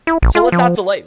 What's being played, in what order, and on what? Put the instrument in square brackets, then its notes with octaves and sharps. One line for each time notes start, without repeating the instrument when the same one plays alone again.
[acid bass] E4
A#1
F4
F3